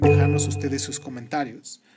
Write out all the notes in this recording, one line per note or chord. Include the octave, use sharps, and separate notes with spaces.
G2 D3 D#7